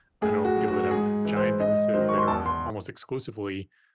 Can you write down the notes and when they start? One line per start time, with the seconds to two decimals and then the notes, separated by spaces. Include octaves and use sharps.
0.22 A2 G#4
0.45 F#4
0.57 F#3
0.68 F#4
0.91 G#2 G#4
1.25 E3
1.37 C5
1.59 G#2 D#5
1.94 D#3 F#3 C5
2.09 C#6
2.18 C6
2.28 E2 A5
2.46 C6